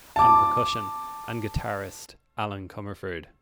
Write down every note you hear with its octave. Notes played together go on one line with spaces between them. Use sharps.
A5 D6